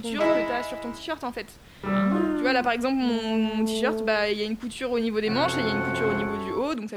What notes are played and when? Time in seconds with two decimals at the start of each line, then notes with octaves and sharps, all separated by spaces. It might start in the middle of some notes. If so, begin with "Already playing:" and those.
0.18 G#3 D#4 E4
1.83 G3 E6
2.12 F4
3.03 A3
5.27 F#2 C3 F3 A4 C#5 F#5